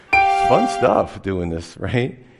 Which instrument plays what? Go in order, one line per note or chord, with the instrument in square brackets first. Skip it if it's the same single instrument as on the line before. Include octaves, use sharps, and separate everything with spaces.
[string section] G4 F5 [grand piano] G5 D7